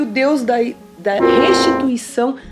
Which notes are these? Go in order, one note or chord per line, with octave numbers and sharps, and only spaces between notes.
A1 E2 C4 F4 F#4 A#4